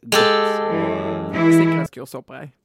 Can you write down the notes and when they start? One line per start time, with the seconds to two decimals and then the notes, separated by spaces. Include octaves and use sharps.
0.12 G#3 G4 A4
0.70 E3
1.32 E3 E4